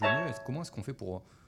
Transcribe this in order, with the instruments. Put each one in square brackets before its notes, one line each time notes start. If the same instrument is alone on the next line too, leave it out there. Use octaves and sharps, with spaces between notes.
[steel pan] C#5 E5 A5 A#5